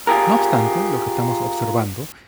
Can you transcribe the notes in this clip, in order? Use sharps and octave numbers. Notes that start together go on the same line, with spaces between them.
F4 G4 G#4 A#4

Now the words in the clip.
No obstante, lo que estamos observando